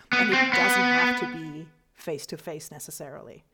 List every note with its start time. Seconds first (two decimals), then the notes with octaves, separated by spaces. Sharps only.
0.13 B3
0.33 C4
0.53 B3